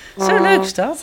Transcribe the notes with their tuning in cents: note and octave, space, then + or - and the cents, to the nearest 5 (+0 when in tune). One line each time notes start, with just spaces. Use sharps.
G3 -45